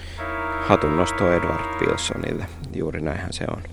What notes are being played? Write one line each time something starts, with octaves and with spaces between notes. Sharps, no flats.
D#4 E4 A#4 C#5 E5 F5